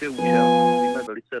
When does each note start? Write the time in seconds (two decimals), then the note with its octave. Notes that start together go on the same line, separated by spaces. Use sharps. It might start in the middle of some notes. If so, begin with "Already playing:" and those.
0.18 F3 B3 G#5